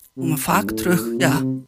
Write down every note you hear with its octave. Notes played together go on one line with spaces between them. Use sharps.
C3
G2
A2
A2
A#2
C3
D3
C3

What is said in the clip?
Komen vaak terug, ja.